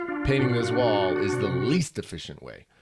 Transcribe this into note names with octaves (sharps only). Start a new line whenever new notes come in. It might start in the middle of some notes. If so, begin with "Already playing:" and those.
Already playing: F4
D4
A#2 F#4
F4
F#4
D4
D4
C3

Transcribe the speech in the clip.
painting this wall is the least efficient way